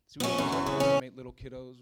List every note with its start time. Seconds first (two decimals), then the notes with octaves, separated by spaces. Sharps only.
0.20 B3
0.24 A3 C#4
0.38 F#2
0.52 E3
0.66 C#3
0.80 C#4